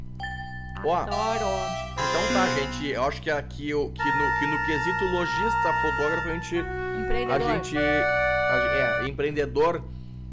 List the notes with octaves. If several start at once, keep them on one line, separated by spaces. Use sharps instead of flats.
G5 A6
G4 E5 F5 D6
C4 F4 G#4 B5 G#6
B3
A#4 A5 A#5
F#4
D5 F#5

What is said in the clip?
Boa. Ó. Adoro. Então tá, gente, eu acho que aqui que no, que no quesito lojista, fotógrafo, a gente A Empreendedor. gente. a é, empreendedor,